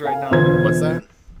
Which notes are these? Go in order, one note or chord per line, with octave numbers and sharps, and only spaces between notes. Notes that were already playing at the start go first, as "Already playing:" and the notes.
A4 F5 G#5
E1 D3 F4 B4 C5 G#6